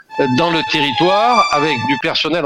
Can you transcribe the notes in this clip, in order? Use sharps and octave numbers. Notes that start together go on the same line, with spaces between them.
A5
G#5
D6
A5